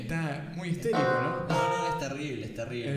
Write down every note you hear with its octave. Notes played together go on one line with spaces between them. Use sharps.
B3 C4 F#4 C5
F3 A#4